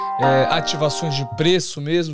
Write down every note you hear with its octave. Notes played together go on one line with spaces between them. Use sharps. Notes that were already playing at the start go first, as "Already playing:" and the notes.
Already playing: G3 C6
A#3 D#4 A#5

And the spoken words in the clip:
é, ativações de preço mesmo?